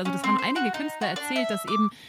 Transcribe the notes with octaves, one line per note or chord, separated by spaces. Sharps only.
C#4
C4
C5
F#4
D#4
F#4
D4
E5
D6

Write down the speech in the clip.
Also das haben einige Künstler erzählt, dass eben